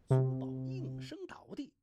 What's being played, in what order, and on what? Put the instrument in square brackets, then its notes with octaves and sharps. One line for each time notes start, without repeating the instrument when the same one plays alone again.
[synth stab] C3